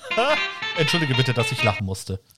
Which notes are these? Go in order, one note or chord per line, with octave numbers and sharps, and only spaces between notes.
F4
F4
G4
A4
A4
A#4
A#4
A4
D#4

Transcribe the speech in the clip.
Entschuldige bitte, dass ich lachen musste.